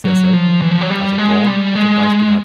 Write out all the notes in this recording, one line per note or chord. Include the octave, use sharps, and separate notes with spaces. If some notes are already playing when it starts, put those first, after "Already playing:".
F#3
F3
E3
F3
F#3
G3
G#3
G3
G#3